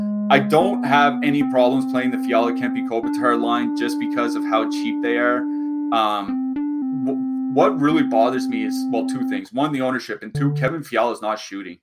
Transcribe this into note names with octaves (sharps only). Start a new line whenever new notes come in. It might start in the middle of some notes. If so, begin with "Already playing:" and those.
Already playing: G#3
B3
C4
D4
C4
D4
C4
C4
D3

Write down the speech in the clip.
I don't have any problems playing the Fiala Kempe Kopitar line just because of how cheap they are. Um, what really bothers me is well, two things. One, the ownership, and two, Kevin Fiala is not shooting.